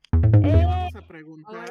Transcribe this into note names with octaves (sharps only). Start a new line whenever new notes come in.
E2
A2
G#2
G2
E2